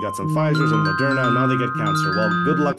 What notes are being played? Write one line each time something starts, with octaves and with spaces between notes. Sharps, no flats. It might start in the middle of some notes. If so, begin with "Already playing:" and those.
Already playing: C6
D#3
F6
D#6
C6
G6
C3 G6
F6
D#6
D#3
D#6
F6
G6
F3 G#6
G6
D#6